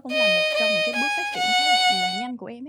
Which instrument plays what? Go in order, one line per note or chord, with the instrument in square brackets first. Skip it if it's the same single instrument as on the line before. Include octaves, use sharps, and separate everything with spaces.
[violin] D#5
D#5
G#5
F#5